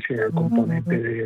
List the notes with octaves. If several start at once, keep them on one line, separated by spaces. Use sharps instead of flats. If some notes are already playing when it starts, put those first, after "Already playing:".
A4
E3
A#3
E3
F3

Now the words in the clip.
sea el componente de